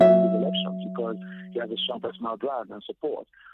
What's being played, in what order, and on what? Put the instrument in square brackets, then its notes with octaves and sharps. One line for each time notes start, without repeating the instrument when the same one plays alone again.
[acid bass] F#3 [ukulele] E5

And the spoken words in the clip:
to win this election because he has a strong personal brand and support.